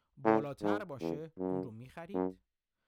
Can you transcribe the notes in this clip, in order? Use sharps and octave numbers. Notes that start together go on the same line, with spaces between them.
A2
G#2
E2
F#2
F#2